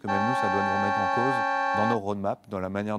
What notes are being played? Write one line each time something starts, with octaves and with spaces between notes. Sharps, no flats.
C#4 G5 A5